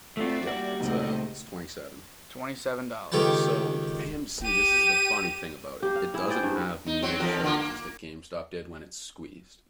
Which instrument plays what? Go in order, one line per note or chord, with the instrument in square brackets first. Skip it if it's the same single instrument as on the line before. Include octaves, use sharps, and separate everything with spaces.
[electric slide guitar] A3 F4 [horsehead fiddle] C4 F#4 [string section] D5 E5
[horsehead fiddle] G3 A#3 [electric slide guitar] F#4
[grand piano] C#2 A#2 D#4 [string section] A3 C4 D#5
[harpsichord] C#2 D#3 G4 A4 B4 A5
[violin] G4 D#7
[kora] A#3 G4
F5
E4 G#4
C4 G#4 D5 G5
G2
[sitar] D#4
F#3 C4
E2 F3 A#4
D3 A#3 F4
A#3